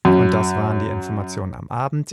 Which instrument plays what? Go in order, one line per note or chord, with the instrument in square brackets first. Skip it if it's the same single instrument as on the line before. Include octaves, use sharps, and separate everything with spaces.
[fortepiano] F#2